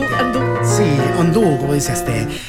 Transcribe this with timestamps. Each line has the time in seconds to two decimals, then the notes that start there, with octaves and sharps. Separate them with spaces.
0.02 D#5
0.12 F3 D5
0.34 A#2
0.41 B4
0.55 A#2
0.70 G#4
0.77 F3
0.98 F3 F#4
1.20 F3
1.42 F3
1.64 F3
1.85 F3
2.06 D3